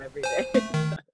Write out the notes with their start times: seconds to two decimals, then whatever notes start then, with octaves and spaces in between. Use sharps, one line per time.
0.23 C5 G#5
0.54 A3
0.74 D#3